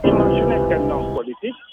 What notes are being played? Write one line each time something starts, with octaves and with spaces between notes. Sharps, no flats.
C#2 C3 E3 G3 B3 C5 D5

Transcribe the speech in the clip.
Imaginez qu'un homme politique,